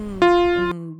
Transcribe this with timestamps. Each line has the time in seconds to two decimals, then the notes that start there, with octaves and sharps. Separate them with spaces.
0.22 F4